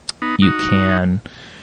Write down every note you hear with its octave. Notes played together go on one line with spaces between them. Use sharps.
B3 D#4
D#4 F#4